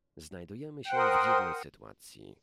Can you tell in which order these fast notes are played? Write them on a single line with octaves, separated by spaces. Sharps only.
G5 F#5 C5 A#4 D#6